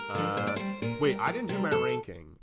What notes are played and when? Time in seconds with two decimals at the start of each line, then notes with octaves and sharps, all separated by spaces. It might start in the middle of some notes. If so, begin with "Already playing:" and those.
Already playing: A#4
0.15 D3 F3
0.37 A#2 C5
0.47 D5
0.56 G3 C5
0.82 A#2 A#4
1.04 G3
1.27 F2
1.49 C3 G3
1.71 F2 A4